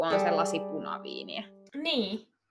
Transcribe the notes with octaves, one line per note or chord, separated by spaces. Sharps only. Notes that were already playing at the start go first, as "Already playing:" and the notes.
G3 G#4 A4